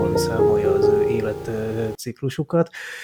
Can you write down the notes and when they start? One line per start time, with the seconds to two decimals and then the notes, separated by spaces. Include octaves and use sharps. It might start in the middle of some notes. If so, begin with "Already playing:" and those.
Already playing: F2 D3 A#4
0.15 A#4
0.39 G#4
0.64 G4
0.82 G#4